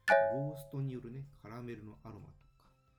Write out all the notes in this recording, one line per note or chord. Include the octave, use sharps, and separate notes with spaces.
C#5 E5 G#5 F#6 A6